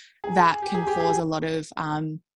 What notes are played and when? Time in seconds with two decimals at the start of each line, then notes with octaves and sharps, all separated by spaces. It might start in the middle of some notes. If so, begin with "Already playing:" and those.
0.24 G#4
0.62 G4
0.75 G#4
0.87 G4
1.00 G#4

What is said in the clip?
that can cause a lot of um,